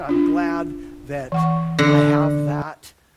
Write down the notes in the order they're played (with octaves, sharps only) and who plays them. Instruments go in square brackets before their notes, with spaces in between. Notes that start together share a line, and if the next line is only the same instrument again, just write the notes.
[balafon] D4 F4
E3 F#5 C#6
[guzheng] D3